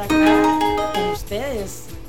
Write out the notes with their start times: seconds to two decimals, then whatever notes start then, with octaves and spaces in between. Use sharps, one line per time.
0.10 D#4 D#5
0.26 G#4
0.44 A#5
0.61 G#4
0.77 D#5
0.94 G#4